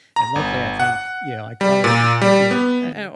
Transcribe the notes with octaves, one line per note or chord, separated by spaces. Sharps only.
A#5
G1
F#5
G3
A#2
G3
B3